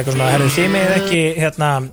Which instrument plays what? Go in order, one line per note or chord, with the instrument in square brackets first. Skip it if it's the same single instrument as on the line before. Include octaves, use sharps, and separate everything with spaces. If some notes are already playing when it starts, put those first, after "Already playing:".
[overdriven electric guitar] D3
E3
C#3
D3
E3
F3
G3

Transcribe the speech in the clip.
eitthvað svona, herðu, þið með ekki, hérna,